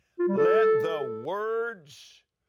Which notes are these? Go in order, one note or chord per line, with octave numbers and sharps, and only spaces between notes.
F4
G3
A4